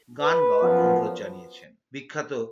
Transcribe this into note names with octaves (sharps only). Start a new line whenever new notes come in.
B4
F#2 F3 B3